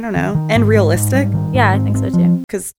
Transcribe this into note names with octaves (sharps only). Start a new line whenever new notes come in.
D#3
D#3
G#2
G#2
G#2
G3
D#3
G#2
C4
C4
F3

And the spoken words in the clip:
don't know. And realistic Yeah, I think so too. because